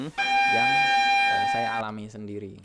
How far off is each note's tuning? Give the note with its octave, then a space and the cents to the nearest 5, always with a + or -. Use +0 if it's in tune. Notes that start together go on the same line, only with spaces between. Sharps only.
G5 +30 A#5 -25